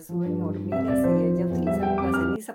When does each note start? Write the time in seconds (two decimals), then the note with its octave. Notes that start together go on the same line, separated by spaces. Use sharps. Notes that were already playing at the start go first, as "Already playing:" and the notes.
0.09 F3
0.25 G2
0.41 G3
0.57 G3
0.71 C3 E5
0.88 C2 D5
1.03 F3 C5
1.19 F3
1.35 E3
1.50 E2
1.66 G3 E5
1.82 G3 G5
1.98 F2 D6
2.14 F6